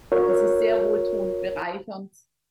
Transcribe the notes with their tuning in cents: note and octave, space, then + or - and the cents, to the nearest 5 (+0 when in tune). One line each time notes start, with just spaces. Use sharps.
F#4 -45 A#4 +0 C#5 +0